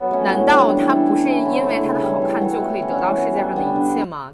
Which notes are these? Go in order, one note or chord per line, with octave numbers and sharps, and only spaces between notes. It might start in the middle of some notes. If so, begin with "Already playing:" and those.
Already playing: F#3 B3 F#4 A4
A3 C#4
A2
G3 D4
E3
A3 E4 A4
A3
C#4 E4
D3
A3 E4
C#3
E3 G3
E3
B3 F#4 C#5
A3
C#4 F#4
E3
B3 F#4
G3
B3 D4 G4
D3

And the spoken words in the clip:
难道他不是因为他的好看就可以得到世界上的一切吗？